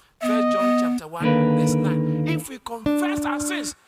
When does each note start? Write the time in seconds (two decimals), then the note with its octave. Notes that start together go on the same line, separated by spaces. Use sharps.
0.22 B3 D#5
0.59 B3
1.20 D#2 D3 A#3 B4
2.86 D4